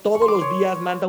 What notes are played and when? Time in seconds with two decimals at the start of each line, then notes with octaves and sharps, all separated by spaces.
0.15 C#6
0.21 C6
0.28 D6
0.35 C6
0.41 C#5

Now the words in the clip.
todos los días manda